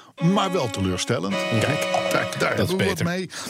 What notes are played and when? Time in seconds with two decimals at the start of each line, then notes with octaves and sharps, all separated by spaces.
0.18 C#4
1.29 E3 F#3 C#5 D#5 F#5 B5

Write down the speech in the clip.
maar wel teleurstellend. Kijk, daar, daar Mhm. is hebben we wat mee.